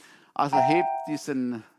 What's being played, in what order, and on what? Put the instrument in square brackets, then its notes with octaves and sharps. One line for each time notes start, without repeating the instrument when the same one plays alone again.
[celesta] E5 F#5 A#5 [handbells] G5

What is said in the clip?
also hebt diesen